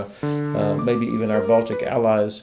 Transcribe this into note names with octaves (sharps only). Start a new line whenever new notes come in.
D3
D3
D6
A#4
B4